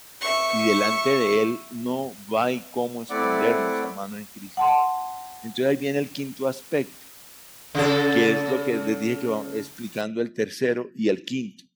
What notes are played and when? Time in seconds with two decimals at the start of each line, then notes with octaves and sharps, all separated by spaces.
0.21 E5 C#6
3.10 A3 C4 E4 D5 F#5 D6
4.57 F#5 A5 C6
7.75 C#3 A4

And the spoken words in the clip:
y delante de Él no va y cómo escondernos, hermano, en Cristo. Entonces ahí viene el quinto aspecto, que es lo que les dije que vamos explicando el tercero y el quinto.